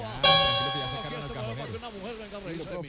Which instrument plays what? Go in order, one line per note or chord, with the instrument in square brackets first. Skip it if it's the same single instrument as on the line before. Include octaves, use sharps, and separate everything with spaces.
[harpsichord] C#5 G5